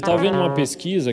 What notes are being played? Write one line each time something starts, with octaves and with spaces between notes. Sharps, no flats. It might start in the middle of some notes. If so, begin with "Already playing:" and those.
G3
A2
C#4
F#3
C#3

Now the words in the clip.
estava vendo uma pesquisa